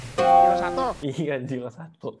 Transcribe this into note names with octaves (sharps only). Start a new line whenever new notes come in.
F3 C4 F#4